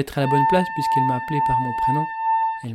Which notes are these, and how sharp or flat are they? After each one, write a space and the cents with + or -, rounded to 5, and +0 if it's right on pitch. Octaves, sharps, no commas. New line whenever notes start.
A5 +30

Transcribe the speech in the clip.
être à la bonne place puisqu'elle m'a appelé par mon prénom. Elle